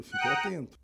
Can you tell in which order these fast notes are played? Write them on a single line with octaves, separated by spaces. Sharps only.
F#6 F#5 G5 D#6 A#5